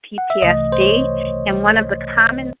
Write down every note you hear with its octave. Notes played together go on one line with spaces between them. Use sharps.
F#5
E5
C2 C3 E3 A3 D#5
C5
C#5